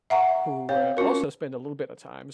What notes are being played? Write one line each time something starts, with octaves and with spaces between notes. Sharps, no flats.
E5 F#5 A#5 C#6
C4 C#5 F5
C#4 F4 F#4 A#4